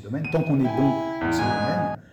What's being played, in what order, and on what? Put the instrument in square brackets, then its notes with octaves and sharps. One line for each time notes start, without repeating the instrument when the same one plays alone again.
[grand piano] D#7
[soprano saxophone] E4 [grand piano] G5 G#5
[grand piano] E2
[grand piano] G#2 B2 [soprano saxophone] G#5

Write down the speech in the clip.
domaines. Tant qu'on est bon dans ces domaines,